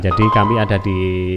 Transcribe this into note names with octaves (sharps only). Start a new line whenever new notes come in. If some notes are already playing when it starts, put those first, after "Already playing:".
D#6
C6
C6
B5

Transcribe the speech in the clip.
Jadi kami ada di